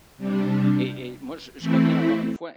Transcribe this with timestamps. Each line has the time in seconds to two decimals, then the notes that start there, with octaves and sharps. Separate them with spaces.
0.18 C3 G3 D4
1.60 E3 A3 C4 E4